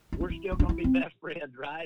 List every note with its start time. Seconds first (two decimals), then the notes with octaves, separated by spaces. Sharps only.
0.12 E4
0.21 D4
0.30 E4
0.52 E4
0.59 D4
0.69 E4
0.84 C4